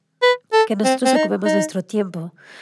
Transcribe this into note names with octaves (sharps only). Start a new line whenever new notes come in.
B4
A4
C4
C4
D#4
D#4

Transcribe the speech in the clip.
que nosotros ocupemos nuestro tiempo